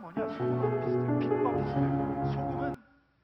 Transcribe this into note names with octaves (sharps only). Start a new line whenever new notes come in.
A3
B2
G#4
B2
D4
G#4
C#2
C#3
G#3
C#2
C#3